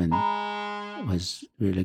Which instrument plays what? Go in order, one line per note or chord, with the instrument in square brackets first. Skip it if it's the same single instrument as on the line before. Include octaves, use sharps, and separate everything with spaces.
[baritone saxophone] G#3 [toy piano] A#5 B5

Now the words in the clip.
and was really